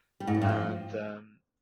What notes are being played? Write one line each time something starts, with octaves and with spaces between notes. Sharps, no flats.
G3
G#2
F#2
G2
F3